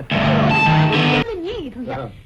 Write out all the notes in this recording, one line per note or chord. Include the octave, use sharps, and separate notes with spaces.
D2 G2
A5
D#3
D3 B3